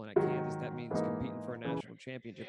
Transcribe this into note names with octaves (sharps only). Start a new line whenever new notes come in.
G#2 D#3 F#3
G#2 E3 A#3 D#4
C#3 E3